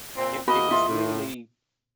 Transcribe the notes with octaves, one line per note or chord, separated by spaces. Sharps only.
A#2 C4
E2 A#3 F#4 D#5 B5
F4 E5
A2